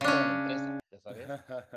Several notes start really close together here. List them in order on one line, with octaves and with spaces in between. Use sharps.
C#3 D4 C#4